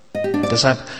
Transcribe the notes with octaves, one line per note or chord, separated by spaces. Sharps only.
D#5
G4
D4
D5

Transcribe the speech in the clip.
Deshalb